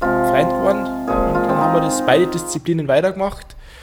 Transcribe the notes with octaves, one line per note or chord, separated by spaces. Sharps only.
C3 F3 G#3 F4
A#2 F3 G#3 G#4
F4
C4
D#4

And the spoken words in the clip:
Freund geworden und dann haben wir das beide Disziplinen weitergemacht,